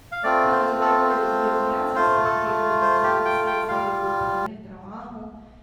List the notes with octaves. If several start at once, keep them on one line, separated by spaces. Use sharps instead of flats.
F5
A3 C4 F4 D5
C5
A4
C5
A3 F4 C5
A4
C5
G4
G5
G5
G3 F4 F5